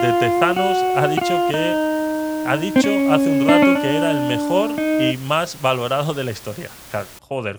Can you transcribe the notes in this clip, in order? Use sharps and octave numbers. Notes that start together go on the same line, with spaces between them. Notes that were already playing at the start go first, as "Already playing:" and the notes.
Already playing: F4
F#4
F#4
F4
D#4
C4
C#4
D4
C#4
D4
D#4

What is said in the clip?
de Tezanos ha dicho que ha dicho hace un rato que era el mejor y más valorado de la historia. Claro, joder,